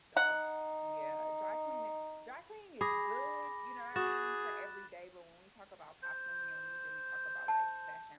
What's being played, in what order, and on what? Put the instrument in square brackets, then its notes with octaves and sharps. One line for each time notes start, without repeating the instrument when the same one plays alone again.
[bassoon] D#4 [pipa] F#5
[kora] G#4 [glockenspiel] B5 D6 A#6
[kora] F#4 [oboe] G#4 [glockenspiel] F#6 A6 E7
[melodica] C5
[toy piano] A5